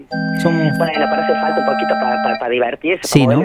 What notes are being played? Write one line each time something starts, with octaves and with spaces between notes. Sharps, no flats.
E3 G#3 C4 G6
A3 D#5 G5 E6 G6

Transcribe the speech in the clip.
Somos... Bueno, pero hace falta un poquito para divertirse, Sí, para mover ¿no?